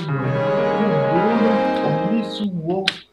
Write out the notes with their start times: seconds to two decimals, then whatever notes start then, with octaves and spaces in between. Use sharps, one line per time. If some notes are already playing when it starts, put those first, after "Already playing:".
Already playing: G3
0.08 C#3
0.23 D#3 G#4 C#5 G#5
0.35 G3
0.47 G#3
0.57 A#3
0.69 A#3
0.80 A#3
0.92 G#3
1.04 G#3
1.15 G3 D#4 G#4 C5
1.30 A#3
1.45 C4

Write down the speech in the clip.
mano. o dono me zoou.